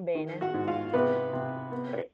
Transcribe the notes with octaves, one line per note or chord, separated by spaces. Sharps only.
D#3
F#4 F#5
G#2
F4 F5
C3 B3 B4
C3
B3